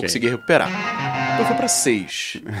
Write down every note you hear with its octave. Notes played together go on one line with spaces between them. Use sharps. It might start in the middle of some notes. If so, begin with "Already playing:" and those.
F6
F#3
G#3
A#3 D#6
A#5
C#3
F#5
C3 F5
F5
F5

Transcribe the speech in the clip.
vou conseguir recuperar. Depois foi pra 6.